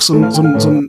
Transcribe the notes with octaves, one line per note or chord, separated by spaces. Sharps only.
A2 E3 A3 A4
F5
G5
F5
A2 E3 A3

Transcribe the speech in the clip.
so ein, so ein, so ein,